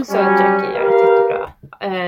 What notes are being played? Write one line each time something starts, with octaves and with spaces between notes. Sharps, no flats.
F#3 G3 C#4
G4 A#4 B4 F5